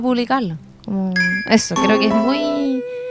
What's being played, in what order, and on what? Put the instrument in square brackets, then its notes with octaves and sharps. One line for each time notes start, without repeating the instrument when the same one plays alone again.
[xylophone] G#6 D7 [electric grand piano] C7
[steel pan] G#3 C4 G#4 [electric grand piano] A5 [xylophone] C#6
[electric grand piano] E5 B5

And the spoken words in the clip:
publicarlo. Como eso, creo que es muy.